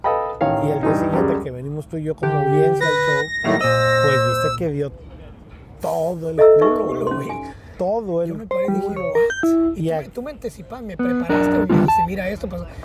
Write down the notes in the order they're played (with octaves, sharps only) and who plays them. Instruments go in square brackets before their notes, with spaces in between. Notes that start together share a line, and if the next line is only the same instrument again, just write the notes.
[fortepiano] A4 B4 D#5 F5 G5 B5
A1 D#3 C#5 F5
G2 E3 D#4
F#2 G3 G#3
[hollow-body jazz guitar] D3 [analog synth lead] G4
[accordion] B4 [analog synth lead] A#6
[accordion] A2 D#3 A3 [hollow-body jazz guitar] F#3 G3 A#3
[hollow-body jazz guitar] A#2 D#5 [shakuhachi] C5 [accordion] E6
[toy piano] A4 D#5 E5 A#5 E6
D#4 B4 E5 C#6
G4
C#4 C6
G#5
[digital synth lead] C5
G3
C#5
A#4
G6
E4
[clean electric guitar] B3
F#2 D4 A#4
D#2 D3 G3 B3 C4 F4
A5